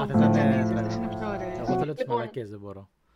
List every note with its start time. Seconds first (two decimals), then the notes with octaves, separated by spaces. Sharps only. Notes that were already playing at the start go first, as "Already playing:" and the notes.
0.14 A2 F3 A3
1.67 C3 F#3 F#5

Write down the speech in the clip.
Α, θες να είναι Εγώ θέλω τις λοιπόν, μαλακές, δεν μπορώ.